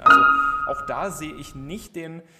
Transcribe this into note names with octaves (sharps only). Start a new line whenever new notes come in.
D#6 F6